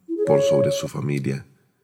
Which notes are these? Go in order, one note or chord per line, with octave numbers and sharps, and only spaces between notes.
E4
G#4
C#5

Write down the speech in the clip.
por sobre su familia,